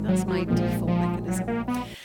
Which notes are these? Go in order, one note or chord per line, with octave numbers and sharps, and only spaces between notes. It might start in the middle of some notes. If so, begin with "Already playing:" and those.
Already playing: G#1 G#2
F#3
F#3
A#1 A#2 F3 G#3
F3
F#3
A#3
B3